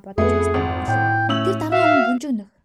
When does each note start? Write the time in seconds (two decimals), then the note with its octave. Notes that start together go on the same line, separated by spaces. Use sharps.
0.18 F2 A3 B3 G#4
0.54 G#1
0.88 A2 G5
1.29 A3 C#4 E6 F#7
1.72 F#4 E5 F5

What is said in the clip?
бодож байснаа хэлв. Тэр даргын өмнө бүнжигнөх,